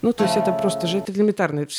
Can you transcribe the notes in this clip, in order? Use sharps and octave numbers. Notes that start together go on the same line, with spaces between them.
C#3 F3 A3 A4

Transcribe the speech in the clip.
Ну, то есть это просто же это элементарно.